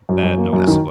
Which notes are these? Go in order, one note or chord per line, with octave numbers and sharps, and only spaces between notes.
F#2
F#2
A#3
F#2
D#3